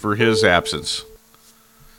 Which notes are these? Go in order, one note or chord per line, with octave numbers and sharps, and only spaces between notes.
A4